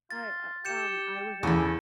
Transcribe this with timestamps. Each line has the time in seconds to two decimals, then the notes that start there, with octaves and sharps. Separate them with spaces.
0.11 F4 A6
0.65 G4 G6 C#7 E7
1.43 E2 C#3 E3 A4